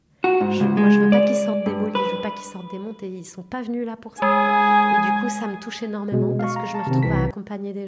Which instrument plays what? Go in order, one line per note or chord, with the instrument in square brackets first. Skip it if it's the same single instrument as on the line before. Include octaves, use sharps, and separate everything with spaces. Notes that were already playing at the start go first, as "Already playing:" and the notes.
[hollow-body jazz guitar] F#4
G#2
C#2
G#3
D5
G2
B4
[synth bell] G#3 [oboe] G#4 [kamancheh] G#5
[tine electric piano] B2 G#3
F5 C#6
A#5
A5
C3 D#3 C4
C2 E3 B6